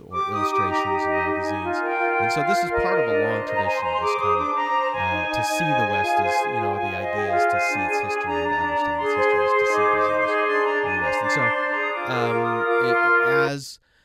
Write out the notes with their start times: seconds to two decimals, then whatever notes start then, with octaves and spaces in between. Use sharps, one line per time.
0.14 G4 D6
0.32 D#4 D#6
0.51 G4 D6
0.68 D#4 A#5
0.87 G4
1.06 D#4 D#5
1.24 D#4
1.42 D#4 G#5
1.62 F4
1.80 A#4
1.85 G5
1.99 F4
2.10 G5
2.17 F4
2.35 F4 F5
2.54 F4
2.71 A#4 D#5
2.91 A#4
3.08 D4 D#5
3.27 C5
3.45 C5 D#5
3.55 A#5
3.64 C5 G#5
3.76 C6
3.82 C5 A#5
3.94 C6
4.00 G#4 D6
4.19 C5 D#6
4.38 D4 D6
4.55 C5 A#5
4.74 C5
4.92 C5 G#5
5.12 D#4
5.30 D#4
5.49 D#4
5.67 C5
5.85 G#4
6.04 F4
6.22 C5
6.40 G#4
6.59 F4
6.70 G5
6.77 F4 G#5
6.95 C5
7.02 D#5
7.14 G#4 G5
7.26 F5
7.32 F4
7.51 C5 G#5
7.69 D4
7.88 G#4
8.07 G#4
8.25 D4 A#5
8.43 D4
8.49 A#5
8.61 D4
8.74 A#5
8.80 D4
8.98 G#4 C6
9.17 C5
9.35 C5
9.54 G#4
9.73 D#4 D6
9.90 C5
9.97 D6
10.09 D#4
10.21 C6
10.27 G#4
10.45 D4 C6
10.64 D4 A#5
10.82 D4 G#5
11.00 C5 A#5
11.19 D4 D6
11.38 C5
11.43 C6
11.56 D4
11.69 A#5
11.74 G#4
11.81 D#6
11.93 F4 D6
12.09 A#4 C6
12.18 D6
12.30 F4
12.42 D#6
12.49 A#4
12.66 F4 D6
12.85 F4
12.91 C6
13.03 A#4
13.16 D6
13.23 F4